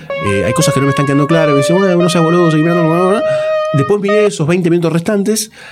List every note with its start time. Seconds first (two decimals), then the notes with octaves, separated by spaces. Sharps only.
0.10 C#5
0.26 C5
0.44 C5
0.61 C#5
1.30 D5
2.00 D#5
4.08 D#5